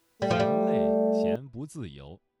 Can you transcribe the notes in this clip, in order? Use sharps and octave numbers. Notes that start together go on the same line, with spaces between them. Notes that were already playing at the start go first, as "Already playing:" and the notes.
G3 A3
F3
G3